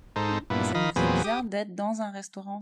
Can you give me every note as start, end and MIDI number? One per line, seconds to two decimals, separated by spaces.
0.16 0.39 44
0.16 0.39 63
0.16 0.39 69
0.16 0.39 72
0.50 0.72 43
0.50 0.72 46
0.50 0.72 59
0.50 0.72 64
0.75 0.90 51
0.75 0.90 75
0.75 0.90 77
0.75 0.90 83
0.96 1.23 40
0.96 1.23 46
0.96 1.23 54
0.96 1.23 60
0.96 1.23 68
0.96 1.23 71
1.24 1.40 67
1.24 1.40 87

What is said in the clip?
Et ça nous faisait bizarre d'être dans un restaurant.